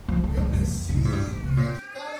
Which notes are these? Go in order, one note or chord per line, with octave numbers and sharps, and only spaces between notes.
F3
D3
G#2
G2
F2
C3
A#2
G#2
G2
G#2
C3
A#2